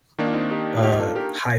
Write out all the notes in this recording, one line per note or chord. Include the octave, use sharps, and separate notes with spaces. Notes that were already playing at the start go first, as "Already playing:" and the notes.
D#3 A#3 D4 D#4
F4
C4 D#4
D#4 G4
F4
D#4 G4
F4 A4
G4 A#4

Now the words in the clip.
uh, high